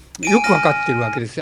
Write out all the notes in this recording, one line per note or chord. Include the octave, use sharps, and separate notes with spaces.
G#5 D7 D#7
F6 A#6 D#7